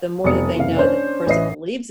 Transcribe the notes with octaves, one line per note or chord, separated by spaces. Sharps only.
F1 B2 G3 D5 D#6 C#7
F#1 C3 E4 F5
C#4 D4 C5
A1 C#4 B4 D#5 E5 C7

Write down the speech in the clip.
the more that they know that the person believes